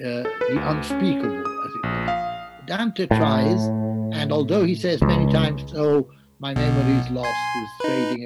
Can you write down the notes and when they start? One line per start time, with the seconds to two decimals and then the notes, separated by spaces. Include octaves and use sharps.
0.25 A4
0.41 B4
0.56 D2
0.90 C#4
1.23 G#4
1.45 D#6
1.83 A#1
2.08 F5
3.11 A2
5.02 C#2
6.56 B1 B2
7.23 G#5 C6
7.80 D#4 B4